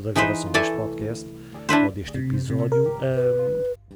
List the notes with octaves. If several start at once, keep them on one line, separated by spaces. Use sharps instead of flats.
E3 D#4 G#4 B4 C5
E3 A3 A4 D5 G#5 A5
D4 E4 B4 C5
C3
C3
A#4
B4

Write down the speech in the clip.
da gravação deste podcast ou deste episódio, um,